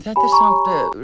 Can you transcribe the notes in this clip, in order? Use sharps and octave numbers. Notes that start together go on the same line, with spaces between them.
G4 C#5 G#5 B5
A#5 C#6
G4 C#5